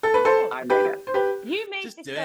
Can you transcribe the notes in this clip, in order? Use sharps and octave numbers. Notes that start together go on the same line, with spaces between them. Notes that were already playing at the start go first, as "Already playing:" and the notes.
A4
B4
A4 C5
G4 B4
C5
G4 B4